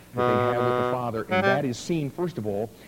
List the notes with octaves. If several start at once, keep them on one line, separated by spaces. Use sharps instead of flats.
B2
B2
F#3
G3